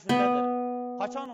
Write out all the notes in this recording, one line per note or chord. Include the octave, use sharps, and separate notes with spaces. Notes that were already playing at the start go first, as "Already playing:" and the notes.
B3